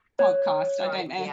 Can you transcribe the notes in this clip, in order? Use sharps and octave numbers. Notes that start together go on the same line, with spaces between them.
C#5